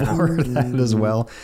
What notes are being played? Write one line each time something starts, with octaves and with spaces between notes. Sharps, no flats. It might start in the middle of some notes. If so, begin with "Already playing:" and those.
E3
B2
A#2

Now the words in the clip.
before that as well.